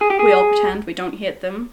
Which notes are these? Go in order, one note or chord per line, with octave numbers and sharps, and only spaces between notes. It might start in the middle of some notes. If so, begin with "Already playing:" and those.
G#4
G4
G#4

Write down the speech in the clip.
We all pretend we don't hate them.